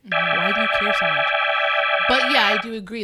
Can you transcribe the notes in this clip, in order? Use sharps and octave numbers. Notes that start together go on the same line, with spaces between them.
D5 E5 G5 G#5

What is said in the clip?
Mm-hmm. Why do you care so much? But yeah, I do agree.